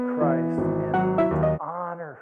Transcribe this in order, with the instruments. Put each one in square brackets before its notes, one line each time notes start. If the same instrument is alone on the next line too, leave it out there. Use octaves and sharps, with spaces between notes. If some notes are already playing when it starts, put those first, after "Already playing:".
Already playing: [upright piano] B3
E3
G#1
[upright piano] F#3 [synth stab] F#4 F#5
[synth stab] E4 E5
[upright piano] D#2
[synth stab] D#5